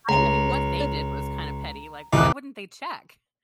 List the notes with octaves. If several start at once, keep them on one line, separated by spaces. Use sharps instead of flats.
C#2 A#5
C2 F2 E3 D#4 D6 F#6